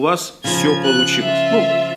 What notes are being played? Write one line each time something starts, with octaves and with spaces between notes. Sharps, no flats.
C#3 F3 G#6
F#6
F4 E5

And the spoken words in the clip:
вас все получилось. Ну,